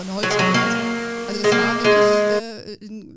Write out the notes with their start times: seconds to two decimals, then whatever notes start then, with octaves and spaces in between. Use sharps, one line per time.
0.23 F#3
0.31 G#3
0.39 F#3
0.54 A#3
1.44 G#3
1.52 A#3
1.84 G#3